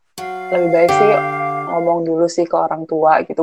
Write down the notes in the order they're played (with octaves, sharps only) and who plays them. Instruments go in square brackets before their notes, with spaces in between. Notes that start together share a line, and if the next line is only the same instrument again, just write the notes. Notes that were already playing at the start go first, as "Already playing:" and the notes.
[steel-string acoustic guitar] F#3 [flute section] F5
[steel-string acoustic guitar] D3 [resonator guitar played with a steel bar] G4 [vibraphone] D6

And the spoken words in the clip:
lebih baik sih ngomong dulu sih ke orang tua gitu.